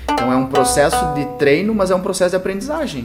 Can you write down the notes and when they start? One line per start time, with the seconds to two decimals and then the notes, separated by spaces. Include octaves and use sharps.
0.08 D4
0.18 C4
0.55 B3
0.92 B3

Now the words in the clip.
Então é um processo de treino, mas é um processo de aprendizagem.